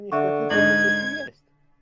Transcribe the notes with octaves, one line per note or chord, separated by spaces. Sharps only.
D3 E5 F#5 C#6
G#2 D3 D#4 G#6 F#7